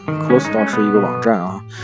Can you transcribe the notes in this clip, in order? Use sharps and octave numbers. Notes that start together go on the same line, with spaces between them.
D#3
G#3 C#4
D#4
G#3
C#4
B2 B3
B2